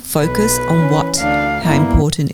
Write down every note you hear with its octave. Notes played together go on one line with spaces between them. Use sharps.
B1 B4
E3 C#4
D2 D4 F5
G2 A#3 B3 E4